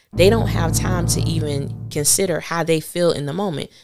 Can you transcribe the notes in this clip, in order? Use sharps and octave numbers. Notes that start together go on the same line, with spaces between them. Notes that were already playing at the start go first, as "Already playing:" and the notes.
A1 F2 A#2 D3